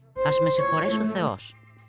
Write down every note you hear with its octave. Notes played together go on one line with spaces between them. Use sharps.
C5
C#5
A3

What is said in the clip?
Α με συγχωρέσει ο Θεός,